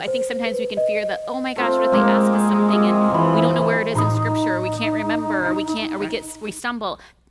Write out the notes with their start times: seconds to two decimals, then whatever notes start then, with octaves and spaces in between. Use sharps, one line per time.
0.08 C5
0.46 B4
0.77 D#5
1.56 A3 C4 F4
1.92 G#3 A#3 C4
2.33 G#4
2.69 F4 D#5 E5
3.11 E3 F3 B5
3.95 A2 D#4 B5 D#6